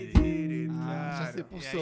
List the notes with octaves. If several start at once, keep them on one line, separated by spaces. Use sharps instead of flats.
E3 D#4